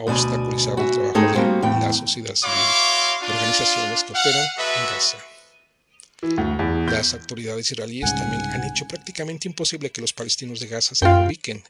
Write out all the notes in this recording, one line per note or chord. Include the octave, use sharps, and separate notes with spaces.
D2 B2 D5 G#5
F#4 E5 G#5
G#2 A3 D#4 G#4 A4 G5
G3 A#3 C4 F#4
E2 A2 G5
E4 F#4 C#5 F5 C6 D6
D4 F4
F5 F#5
G#3 F#4 A4 B4 E5
E3
D2
E2
G6
C2 G#2 C#3 F#5 G#5
F#2 F4 F5 G5